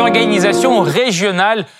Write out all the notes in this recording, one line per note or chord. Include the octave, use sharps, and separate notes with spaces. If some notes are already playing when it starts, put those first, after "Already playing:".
Already playing: F3 A#3 C#4 F4 F5
F#3 A#3 F4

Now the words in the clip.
organisation régionale,